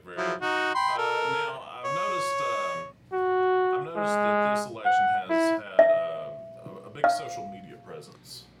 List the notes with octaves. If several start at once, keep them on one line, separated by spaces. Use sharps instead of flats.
F3 F#3 E4
D#4 F#4
G5 B5 C6
A4 A#4
C#5
F#4
G#3
F#5
E4
E5
F5